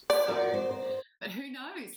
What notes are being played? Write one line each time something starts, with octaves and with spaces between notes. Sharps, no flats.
D5
F#4 A#4
B3 C5
C5